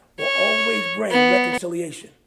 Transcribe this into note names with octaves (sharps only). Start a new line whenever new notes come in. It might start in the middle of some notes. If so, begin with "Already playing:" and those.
C#5
B3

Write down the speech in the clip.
will always bring reconciliation.